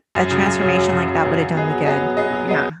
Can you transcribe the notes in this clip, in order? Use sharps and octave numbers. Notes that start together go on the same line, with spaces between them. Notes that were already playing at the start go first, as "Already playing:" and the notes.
F#2
C#3 F#3
F#2
C#3 F#3
F#2
C#3 F#3
F#2
C#3 F#3
F#3
B3 G#4 D#5
F#3
B3 G#4 D#5
F#3
B3 G#4 D#5
F#3
B3 G#4 D#5